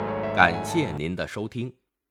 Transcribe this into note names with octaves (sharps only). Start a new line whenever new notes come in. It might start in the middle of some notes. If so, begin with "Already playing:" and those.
Already playing: G#1 G#2 F#3 A3 G#5
C#5
E5
F#5
G#5
A5